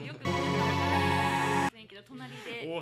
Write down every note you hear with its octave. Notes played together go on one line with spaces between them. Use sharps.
F#2 C#3 F3 B5 C#6
A5 B5
G#5 A#5